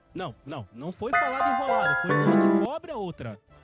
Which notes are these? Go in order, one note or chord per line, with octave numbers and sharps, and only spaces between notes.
F5 D#6 F#6 A6 B6 C7
F5 G5 C6 D#6
C5 F5 G5 B5
F6 G#6
D3 B4 C#6 A6
G3 G#3 E4 F4